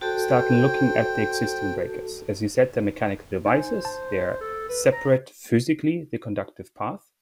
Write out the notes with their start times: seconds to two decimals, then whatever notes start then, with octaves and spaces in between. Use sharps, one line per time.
0.01 F#4 A4 C5 G5 A5
3.46 D#4 C5 G#5
3.85 A5
4.41 A4
4.69 B4
4.92 A#5